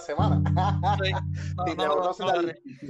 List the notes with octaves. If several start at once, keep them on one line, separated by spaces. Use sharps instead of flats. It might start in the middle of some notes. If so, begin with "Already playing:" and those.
F#2 D3